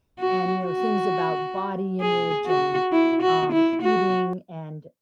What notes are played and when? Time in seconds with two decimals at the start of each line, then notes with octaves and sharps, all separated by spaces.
0.20 F#4
0.65 F#4
2.01 G#4
2.46 F#4
2.92 E4
3.22 F#4
3.52 E4
3.82 F#4